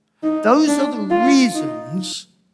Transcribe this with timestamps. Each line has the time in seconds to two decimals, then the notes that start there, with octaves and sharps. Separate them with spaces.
0.23 D#4
0.67 D4
1.10 F4
1.55 D#4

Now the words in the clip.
Those are the reasons